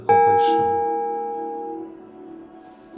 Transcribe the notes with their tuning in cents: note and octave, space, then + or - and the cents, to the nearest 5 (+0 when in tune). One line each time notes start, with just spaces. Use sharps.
A#4 +0 G#5 -30